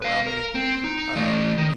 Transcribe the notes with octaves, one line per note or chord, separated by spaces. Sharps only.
B4 F5
A#4
C4
D#4
E3 A3
D#3